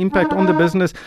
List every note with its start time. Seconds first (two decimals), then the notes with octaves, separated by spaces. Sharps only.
0.12 D4
0.20 D#4
0.28 D4
0.37 D#4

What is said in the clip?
impact on the business.